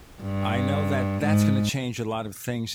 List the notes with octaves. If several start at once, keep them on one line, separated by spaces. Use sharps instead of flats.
G2
G#2